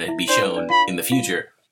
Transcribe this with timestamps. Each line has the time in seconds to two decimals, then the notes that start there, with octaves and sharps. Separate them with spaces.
0.08 E4 E5
0.28 D4 C5 D5
0.42 B4
0.56 D4 D5
0.70 F4 F5 B5
1.11 F4 F5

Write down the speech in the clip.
to be shown in the future.